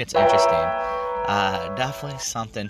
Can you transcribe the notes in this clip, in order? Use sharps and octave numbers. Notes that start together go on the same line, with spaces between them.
B4 C#5 E5 G5 A#5